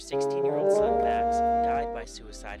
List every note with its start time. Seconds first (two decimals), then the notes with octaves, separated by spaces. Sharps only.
0.12 C#3
0.43 C#3
0.49 D3
0.62 G3
0.74 G#3
0.86 A#3